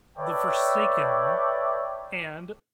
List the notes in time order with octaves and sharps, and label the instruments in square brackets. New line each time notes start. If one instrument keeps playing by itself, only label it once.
[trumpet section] A4 B4 C#5 D5 E5 G5